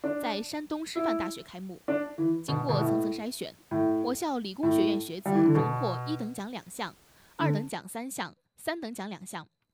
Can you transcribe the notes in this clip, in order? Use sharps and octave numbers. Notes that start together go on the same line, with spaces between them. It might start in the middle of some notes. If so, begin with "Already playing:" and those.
D4
E4
D4
E3
B2
B2
A2
A2
A2
G3
E3
D3
B2
D3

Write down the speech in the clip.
在山东师范大学开幕。经过层层筛选，我校理工学院学子荣获一等奖两项，二等奖三项，三等奖两项。